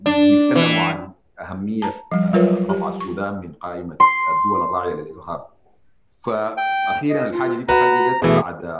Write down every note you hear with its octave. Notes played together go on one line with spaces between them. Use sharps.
D4
E3
A5 A#5
F3 G3
F#3 G3 F4 A#4 B4 C#5
G4
C#6
C6
G5
D#5
F4
F#4 B4 A#5
B2 E3 A3 G#4